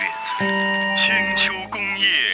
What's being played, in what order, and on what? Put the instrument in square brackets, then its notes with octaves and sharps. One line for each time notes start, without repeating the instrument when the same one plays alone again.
[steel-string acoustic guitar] G3 [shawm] A#5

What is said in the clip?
催。青丘宫夜